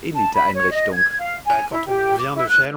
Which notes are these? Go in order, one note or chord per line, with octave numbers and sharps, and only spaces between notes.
A5
B5
C#5
D#5
G#6
F5
G#5
E4
G4
D6
E4
F#6